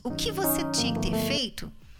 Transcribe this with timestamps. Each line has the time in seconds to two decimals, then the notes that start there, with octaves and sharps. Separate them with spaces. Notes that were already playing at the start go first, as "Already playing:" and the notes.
0.09 F#2 D#3 F#3 C#4 D#4
0.44 C#4 D#4
0.78 G2 D3 F3 A#3
0.96 A3 B3
1.13 A3